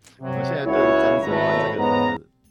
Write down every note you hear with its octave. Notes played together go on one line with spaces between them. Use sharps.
C3 F#3
C#2 C#3 E4 F#4 C#5
G#1 C#2 A2 A3 B4 A#5
G#2 C#3 B3 A#5